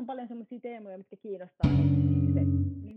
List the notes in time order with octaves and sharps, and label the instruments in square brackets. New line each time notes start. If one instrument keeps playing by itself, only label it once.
[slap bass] F#2 C#3 B3 D4